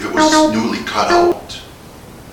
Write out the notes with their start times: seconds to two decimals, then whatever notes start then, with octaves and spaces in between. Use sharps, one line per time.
0.17 D#4
0.32 D#4
1.10 F4